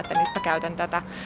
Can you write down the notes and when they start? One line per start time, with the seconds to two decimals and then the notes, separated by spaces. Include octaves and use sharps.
0.04 F5
0.15 G#5
0.25 A#5
0.36 B5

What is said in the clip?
että nytpä käytän tätä,